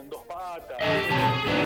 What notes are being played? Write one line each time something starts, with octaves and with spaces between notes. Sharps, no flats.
E2 D3 A4 D#5
G4
B2 F3 C4 C#5 A5
G#4
B3 D4 D#4 F#4 B4